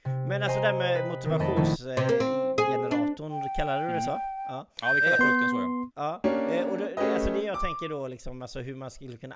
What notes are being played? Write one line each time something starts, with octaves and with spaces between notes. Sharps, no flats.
C3
C5 D#5 G5 G#5 A#5 C6
B4
D#3 C4
F2 A3 D#5 G5 A5 B5
A#1 D#3 A3 E4
C3
A#3
C4
G#4
D4
G5
G6
B3 C6
A#3 C#4 D4 G4 C#5
A3 C#4 G4 G#4 B4 D#5
D6